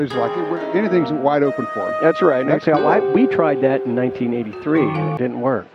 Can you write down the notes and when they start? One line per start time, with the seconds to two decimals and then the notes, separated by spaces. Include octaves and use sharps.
0.10 A2 G3 C4 E4 G#4 G5
0.57 C#4 D#4 E4 E5
0.88 A#3
1.44 D#5
2.75 G4 C5 F#5
4.53 F#4
4.74 D#3 D#4 G5 A#5 D6
4.94 D#3 F4 A4 F5 G#5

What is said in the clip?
It's like it, anything's wide open for them. That's right. And That's actually, I, we tried that in 1983, and it didn't work.